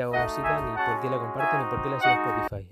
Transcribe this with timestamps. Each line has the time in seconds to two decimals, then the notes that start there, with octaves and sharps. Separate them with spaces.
0.11 A3 D#4 F#4 D#5 F#5
0.43 E5 G#5
0.74 G#3 C#4 F#4 F#5 A5
1.37 C4 D#4 F#4 E5 G#5
2.01 G#3 D#4 F#4 D#5 F#5